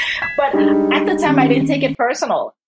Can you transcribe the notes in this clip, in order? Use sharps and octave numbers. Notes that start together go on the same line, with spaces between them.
G#6 B6 E7
G3 G#3 D4 D#4
D#3 C4 C#4